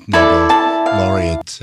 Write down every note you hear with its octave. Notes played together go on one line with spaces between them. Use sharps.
E4 A4 D5 A5
A5
F5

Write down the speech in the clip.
Nobel laureate